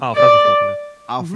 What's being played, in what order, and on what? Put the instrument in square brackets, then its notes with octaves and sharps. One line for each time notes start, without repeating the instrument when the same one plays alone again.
[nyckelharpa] D5